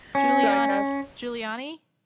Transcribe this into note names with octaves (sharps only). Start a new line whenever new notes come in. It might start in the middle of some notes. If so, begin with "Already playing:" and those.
C#4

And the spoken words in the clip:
Giuliani. guess- Giuliani?